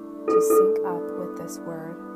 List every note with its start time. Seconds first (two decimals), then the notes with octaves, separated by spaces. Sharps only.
0.28 A4
0.50 A4